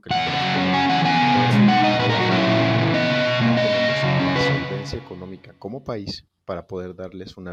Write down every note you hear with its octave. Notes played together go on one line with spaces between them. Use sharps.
E2 F#5
C#3
F#3
C#4
C#3 G#5
E3 F#5
B3 G#5
C#3
B2
G#3
D#4 F#5
B2 D#5
A#2 B4
A#4
F#3
F#4
C#4 E4
A#2
C#3
E3
B3 D#5
C#3
B2
A#3
C#4 D#5
B2
C#3
F#3
C#4
C#3 B4